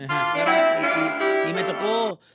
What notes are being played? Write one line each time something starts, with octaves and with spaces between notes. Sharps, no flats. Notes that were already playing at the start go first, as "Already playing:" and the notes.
D2 D4 F4
D4
D2 C4 E4
G2 D4 F4
G3 E4 G4
F2 F4 A4
E4 G4
A3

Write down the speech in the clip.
Ajá. No era, y, y- y me tocó,